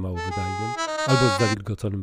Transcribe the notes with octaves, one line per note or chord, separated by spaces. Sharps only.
A4
G#4
E4
D#4
D#4
C#4
C4